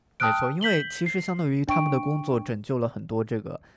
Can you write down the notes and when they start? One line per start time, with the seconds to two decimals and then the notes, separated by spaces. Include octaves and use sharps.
0.20 G5 A5 D#6 F6 F#6 D7
0.61 G6 B6 F#7 G7
1.06 C7
1.68 D4 G5 C#6 D7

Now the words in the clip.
没错，因为其实相当于他们的工作拯救了很多这个